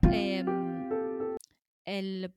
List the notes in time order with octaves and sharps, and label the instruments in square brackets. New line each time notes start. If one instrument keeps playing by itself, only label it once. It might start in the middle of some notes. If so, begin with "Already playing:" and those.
[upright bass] C4 [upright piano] F4
[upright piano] G4
A4
A4